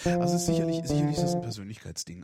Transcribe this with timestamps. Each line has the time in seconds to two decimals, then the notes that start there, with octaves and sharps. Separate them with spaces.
0.06 F3
0.48 E3
0.90 D3
1.17 F3